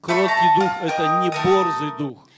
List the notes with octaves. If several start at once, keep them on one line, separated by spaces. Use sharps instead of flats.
A3 E5 B5 C#6
A5 A#5
F4
G4 A#4 D#5
A3 A#4 D#6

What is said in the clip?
Кроткий дух – это не борзый дух.